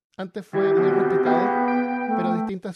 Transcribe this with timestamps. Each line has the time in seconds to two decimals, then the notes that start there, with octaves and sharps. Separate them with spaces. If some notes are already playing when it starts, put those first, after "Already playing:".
0.53 D#3 E4 G4
0.77 B3 C4 F#4
1.25 B3 G#4 F5 G5
1.68 G5
2.07 A3